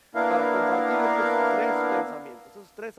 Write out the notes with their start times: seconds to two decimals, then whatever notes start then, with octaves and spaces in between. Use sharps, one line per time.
0.15 A#3 B3 D4 E4 A#4 F5